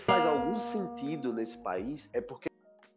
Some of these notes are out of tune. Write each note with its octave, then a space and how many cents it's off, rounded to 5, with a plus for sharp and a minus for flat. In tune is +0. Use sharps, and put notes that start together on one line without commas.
A#3 +35 F5 +0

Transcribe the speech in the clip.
faz algum sentido nesse país, é porque